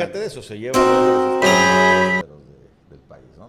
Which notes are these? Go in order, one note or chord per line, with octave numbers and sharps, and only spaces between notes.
C4 D#4 F#4 A#4
F#2 F#3 G#4 A#5 B5 G6